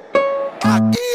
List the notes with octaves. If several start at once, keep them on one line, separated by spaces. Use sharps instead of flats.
C#5
A2